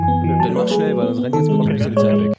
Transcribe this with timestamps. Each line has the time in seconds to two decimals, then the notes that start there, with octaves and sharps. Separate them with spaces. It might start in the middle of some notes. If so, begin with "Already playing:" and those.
Already playing: F#2 E3 G#5
0.08 B3
0.24 E3
0.40 F#3 A5
0.56 A3 B4
0.71 A3 G#4
0.87 F#3
1.02 B3
1.18 B3
1.33 D#3 A4
1.49 G#3
1.66 A2
1.81 A2
1.97 G#3 C#5
2.13 G#3